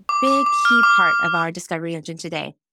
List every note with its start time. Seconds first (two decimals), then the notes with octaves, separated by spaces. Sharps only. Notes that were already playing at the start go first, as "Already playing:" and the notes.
0.09 D6
0.27 D6
0.46 D6
0.65 F6
0.83 D6